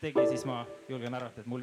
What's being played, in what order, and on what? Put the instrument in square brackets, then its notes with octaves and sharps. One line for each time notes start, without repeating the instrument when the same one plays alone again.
[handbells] E4 G4 A4 D5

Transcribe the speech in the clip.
tegi, siis ma julgen arvata, et mul